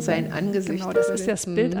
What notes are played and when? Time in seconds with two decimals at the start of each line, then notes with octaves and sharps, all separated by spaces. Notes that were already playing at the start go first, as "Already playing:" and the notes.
Already playing: D#3 A#3
0.94 A#4 D5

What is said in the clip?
Sein Angesicht Genau, das ist das Bild Mhm.